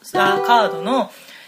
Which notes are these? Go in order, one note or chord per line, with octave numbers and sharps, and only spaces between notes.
F#4
G4
B4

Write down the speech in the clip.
あカードの